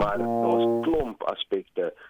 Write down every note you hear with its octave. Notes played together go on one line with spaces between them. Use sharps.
A#2 F4